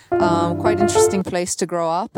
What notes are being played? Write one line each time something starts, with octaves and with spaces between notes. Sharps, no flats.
F4
G2 E3 E4
F4
F4
A4